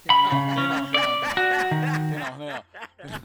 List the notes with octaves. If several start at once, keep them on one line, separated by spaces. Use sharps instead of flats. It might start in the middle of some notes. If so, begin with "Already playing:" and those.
B5
C#3
C#4
D5
F#4
D#3